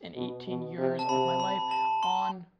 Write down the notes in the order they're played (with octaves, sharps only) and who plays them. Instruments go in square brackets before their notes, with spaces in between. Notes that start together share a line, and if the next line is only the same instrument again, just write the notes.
[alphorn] B2
B2
C3
[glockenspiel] A5
[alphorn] C3 [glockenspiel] B5
[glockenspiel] B5
A5
C6